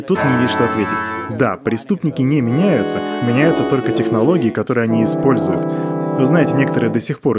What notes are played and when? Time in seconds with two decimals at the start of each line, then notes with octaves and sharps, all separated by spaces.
0.15 F#2 A2 D#4 A4
2.04 E2 E3
2.49 G#3 D4 F#4 G#4
3.40 C#2 E4
3.82 A2 E3 F4
4.90 D3 E3 G3 C4 E4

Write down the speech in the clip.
тут мне есть что ответить. Да, преступники не меняются, меняются только технологии, которые они используют. Вы знаете, некоторые до сих пор